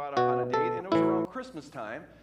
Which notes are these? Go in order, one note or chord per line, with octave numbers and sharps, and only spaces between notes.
B2 F#4
A4
A2 E3 E4